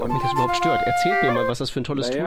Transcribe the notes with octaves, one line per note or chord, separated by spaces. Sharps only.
F4 A5
G5
A5
F5
F5
G4
D5
C5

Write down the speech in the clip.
ob mich das überhaupt stört. Erzählt mir mal, was das für ein tolles Naja.